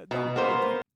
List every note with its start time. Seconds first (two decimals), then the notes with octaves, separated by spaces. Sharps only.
0.11 B2
0.36 A#3 B3 C5